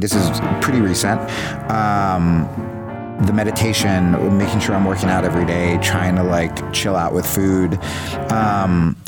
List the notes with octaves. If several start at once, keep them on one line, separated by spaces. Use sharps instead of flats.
A1 A2 E3 A#3 E4
A1 G2 E3 G3 A#3
A2 F3 A#3 D4
A#1 A2 G3 C#4 F4
C#2 C#3 E3
C#2 C#3 G3 C#4
E2 E3 G3 A#3 E4
G1 F2 C#3
A2 F3 A3 C#4
A#2 G3 D4 F4
F2 E3 A#3
A1 G2 D3 A3 C#4
A2 E3 G3 D4 G4
A2 G3 C#4
F2 D3 F3 A#3 E4
G1 F2 E3
D2 C#3 E3 A#3 E4
G1 G2 D3 G3
G1 G2 F3 C#4 G4
C#2 C#3 E3
D2 D3 A3 D4 F4
G2 D3 F3 A3
E1 E2 E3
E1 D2 C#3 E3
F1 F2 D3 A3
F1 F2 D3 A3
C#2 C#3 G3 C#4 F4
A1 A2 F3 A3 D4